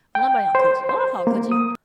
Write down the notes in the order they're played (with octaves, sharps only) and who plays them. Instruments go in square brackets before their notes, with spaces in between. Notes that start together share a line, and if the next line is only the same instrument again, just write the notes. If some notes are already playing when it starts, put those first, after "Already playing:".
[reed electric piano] G5
C5
C5
A#3
D#6